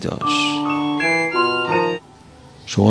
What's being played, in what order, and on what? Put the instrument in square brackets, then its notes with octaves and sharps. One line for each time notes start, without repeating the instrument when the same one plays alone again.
[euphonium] D3 [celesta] D6
[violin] C#6 [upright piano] D#6 E7
[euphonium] E3 [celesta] G#6 D7 [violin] C7 [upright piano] E7
[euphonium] B2 [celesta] F4 C6 [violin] F6
[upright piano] D#3 F3 D#7 [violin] A#5